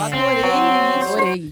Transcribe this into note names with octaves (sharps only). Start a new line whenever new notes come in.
C4
F#3
C5
C5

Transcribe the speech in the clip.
Eu adorei isso. Adorei.